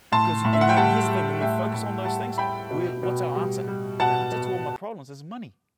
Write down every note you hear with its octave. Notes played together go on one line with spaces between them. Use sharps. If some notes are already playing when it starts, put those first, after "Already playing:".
A2 A5 C6
A2
E5
F#5
G5
G3 F#5 A5
G3
A2 E5 G5
A2
G3 F#5 A5
G3 G5 B5
B2
B2
G3
G3
B2 F#5 A5
B2